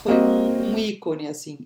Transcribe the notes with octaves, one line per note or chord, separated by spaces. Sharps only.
A#3 C4 F#4 C5 D#5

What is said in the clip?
foi um, um ícone, assim.